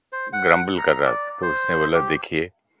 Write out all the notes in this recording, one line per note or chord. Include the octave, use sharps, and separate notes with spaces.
C5
F#5
A#5
D5
C5
G4